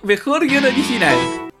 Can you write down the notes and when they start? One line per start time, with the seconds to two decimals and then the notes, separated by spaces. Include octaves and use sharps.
0.49 F2 F#3 G#3
1.09 E4 F#4 A4 B4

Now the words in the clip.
Mejor guion original.